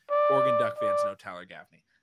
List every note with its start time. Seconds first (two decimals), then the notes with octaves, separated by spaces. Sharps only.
0.11 D5
0.79 D5